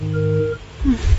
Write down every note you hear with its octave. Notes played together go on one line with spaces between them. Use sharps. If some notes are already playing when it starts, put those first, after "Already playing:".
Already playing: G#2 D#3
A#4